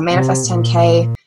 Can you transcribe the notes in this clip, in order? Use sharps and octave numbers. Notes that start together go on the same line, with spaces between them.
C3
A#2